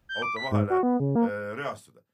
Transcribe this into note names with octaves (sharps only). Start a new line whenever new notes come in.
G6
D6
B6
G#2
F#4
B3
C#3
A#3